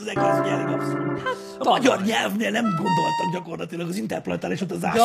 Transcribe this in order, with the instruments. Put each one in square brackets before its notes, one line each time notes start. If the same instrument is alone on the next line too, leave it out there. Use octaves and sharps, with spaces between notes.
[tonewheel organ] C#3 D4 F4 [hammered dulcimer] G3 C4 E4
[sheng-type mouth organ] E5
A#5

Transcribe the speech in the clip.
az egész ugye elég abszurd. Hát, a talaj. magyar nyelvnél nem gondoltak gyakorlatilag az interplanetáris De utazásra.